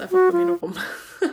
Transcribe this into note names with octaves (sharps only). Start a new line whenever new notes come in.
F#4
F4